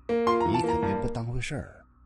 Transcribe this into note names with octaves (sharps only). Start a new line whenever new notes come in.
A#3
F4 C6
A#5
E3
A5
A#3 A#5
G2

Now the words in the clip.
：“你可别不当回事儿，